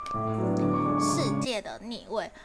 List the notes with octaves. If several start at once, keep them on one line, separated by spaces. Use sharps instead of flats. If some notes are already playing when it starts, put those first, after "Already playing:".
Already playing: D6
A2
F#3 B3 D4
D3 D6
C#6
G#3 D4 D6
C#6
C#3 C#6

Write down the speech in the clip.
世界的逆位。